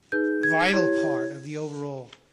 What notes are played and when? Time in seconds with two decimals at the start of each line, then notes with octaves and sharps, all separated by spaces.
0.12 D#4 G#4 B4 G6
0.43 G#6
0.73 E4 G4 C#5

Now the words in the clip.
vital part of the overall